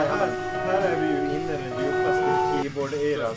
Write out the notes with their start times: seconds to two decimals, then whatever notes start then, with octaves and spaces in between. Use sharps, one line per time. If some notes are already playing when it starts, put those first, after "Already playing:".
Already playing: D#4
0.08 F#4
0.39 F#4
0.55 D#4
0.70 G4
0.85 F#4
1.71 D#4
1.77 F#4
1.93 F#4
2.07 F#4
2.17 A#4
2.23 A4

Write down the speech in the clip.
det här. Här är vi ju inne i den djupaste keyboard-eran